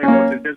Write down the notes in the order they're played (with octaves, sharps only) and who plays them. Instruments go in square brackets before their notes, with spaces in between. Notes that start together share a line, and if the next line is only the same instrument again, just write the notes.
[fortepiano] C#4
A#3
C#5